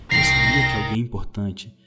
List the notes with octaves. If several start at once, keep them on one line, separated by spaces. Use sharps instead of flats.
C2 A#4 G5 A#6 C7 F#7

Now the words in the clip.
eu sabia que alguém importante